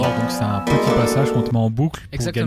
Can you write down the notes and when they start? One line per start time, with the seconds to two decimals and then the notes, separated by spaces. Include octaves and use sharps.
0.03 F3 B3 D5 G#5
0.51 E6
0.67 G3 G#3 A#3 E4 F#4
0.87 G#3 A#3 D4 F#4 A4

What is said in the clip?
mort donc c'est un petit passage qu'on te met en boucle pour Exactement.